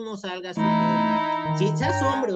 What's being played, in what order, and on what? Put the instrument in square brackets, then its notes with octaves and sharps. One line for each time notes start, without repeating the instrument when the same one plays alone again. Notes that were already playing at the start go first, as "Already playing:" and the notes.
[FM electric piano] E3 [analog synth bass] A3 [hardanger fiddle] D#4 E4
[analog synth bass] D#3
[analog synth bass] G2 [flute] C#5 [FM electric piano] G5 A#5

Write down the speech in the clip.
no salgas huyendo. Si seas hombre Claro.